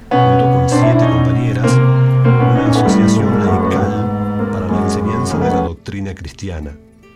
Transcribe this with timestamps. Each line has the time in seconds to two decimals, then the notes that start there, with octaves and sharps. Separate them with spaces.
0.11 B2 B3 C#4
0.41 C3
0.71 B2 C4 D4
0.82 D4 E4
0.93 D4 E4
1.02 C#4 D#4
1.63 C3 A#3 C4
2.24 B2 A#3 C4
2.40 B3 C#4
2.55 A#2 C#4 D#4
2.66 C#4 D#4
2.75 A3 B3
2.86 A2 G3 A3
3.16 G#2 G3 A3
3.32 G#3 A#3
3.47 F#2 A3 B3
3.62 A3 B3
3.78 G#2
4.39 A#3 C4
4.69 F#2 G#3 A#3
5.01 F#2
5.31 F2 G#3 A#3
5.41 A3 B3
5.51 B3 C#4